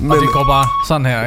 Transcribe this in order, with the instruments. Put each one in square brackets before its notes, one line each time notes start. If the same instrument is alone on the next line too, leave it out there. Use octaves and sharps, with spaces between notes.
[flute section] C#6